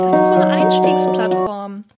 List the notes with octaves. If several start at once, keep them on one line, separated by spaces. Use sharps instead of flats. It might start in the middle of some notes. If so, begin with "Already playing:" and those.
Already playing: F#3
D#4
F#3
D#4
D5
D5
F#4